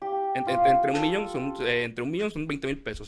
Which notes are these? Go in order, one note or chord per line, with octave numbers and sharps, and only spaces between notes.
G4
F4
A4